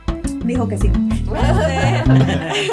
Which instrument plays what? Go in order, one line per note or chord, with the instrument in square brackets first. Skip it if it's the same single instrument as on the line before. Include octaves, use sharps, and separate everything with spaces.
[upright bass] E4
C#4
F3
G2
A1
A3
D#1
A#1
E2
A#2
C3
F2